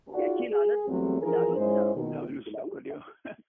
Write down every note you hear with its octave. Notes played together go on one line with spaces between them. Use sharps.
D#4 F4 F#4 G#4 D5
G#4
E2 F#3 G3 A3 C4
E3 F3 G#4 A#4
G#2 G#3 C#4 E4 C5
B2 D#3